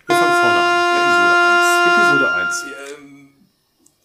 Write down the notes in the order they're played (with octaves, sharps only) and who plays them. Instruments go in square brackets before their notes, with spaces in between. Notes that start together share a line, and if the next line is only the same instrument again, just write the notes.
[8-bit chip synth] F4 [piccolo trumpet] F6